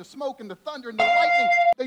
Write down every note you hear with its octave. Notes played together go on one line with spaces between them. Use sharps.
F5